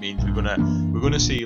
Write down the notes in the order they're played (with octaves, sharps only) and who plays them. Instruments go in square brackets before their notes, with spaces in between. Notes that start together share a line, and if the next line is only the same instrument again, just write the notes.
[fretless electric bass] A#1 G2
F#2 E3 A#3 D4
D1 A#1 A#2 D4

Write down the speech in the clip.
means we're gonna we're gonna see